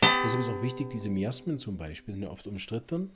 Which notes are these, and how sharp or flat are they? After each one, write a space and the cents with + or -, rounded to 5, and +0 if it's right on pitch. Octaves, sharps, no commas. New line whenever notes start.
B3 +40 G4 +20 A5 +45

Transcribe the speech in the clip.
Deshalb ist auch wichtig, diese Miasmen zum Beispiel sind ja oft umstritten.